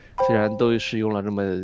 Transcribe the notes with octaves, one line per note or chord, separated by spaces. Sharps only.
C5 G5 B5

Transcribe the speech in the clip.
虽然都是用了这么